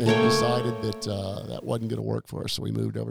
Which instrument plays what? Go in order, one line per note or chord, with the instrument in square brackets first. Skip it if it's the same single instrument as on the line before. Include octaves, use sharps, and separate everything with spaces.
[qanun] A3 A#3 C#5 G5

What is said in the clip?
and decided that uh, that wasn't going to work for us, so we moved over